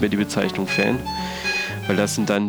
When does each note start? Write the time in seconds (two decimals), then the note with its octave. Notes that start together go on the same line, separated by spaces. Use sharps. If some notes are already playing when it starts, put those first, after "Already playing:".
Already playing: F#2 A3
0.18 D3
0.43 F#3
0.68 C#3 G#5
0.93 D2
1.06 A5
1.19 F#3
1.44 G3 G#5
1.69 G#2
1.83 G5
1.95 D#3
2.20 B3